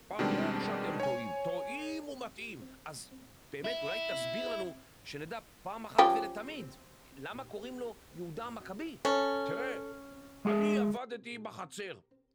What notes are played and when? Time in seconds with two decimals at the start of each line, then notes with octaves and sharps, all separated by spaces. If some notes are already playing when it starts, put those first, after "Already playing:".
0.19 B2 D#3 G3 G#3 C4 D4
1.00 C#5 G#5
3.64 E4
5.98 F3 C#4 G4
9.05 C#4 A4
10.45 G#3 G#4 E5